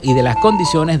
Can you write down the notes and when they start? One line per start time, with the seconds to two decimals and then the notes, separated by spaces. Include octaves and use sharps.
0.08 C5 A5
0.22 E4
0.36 E4 A5
0.50 G4 A#5
0.65 D5 B5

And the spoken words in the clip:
y de las condiciones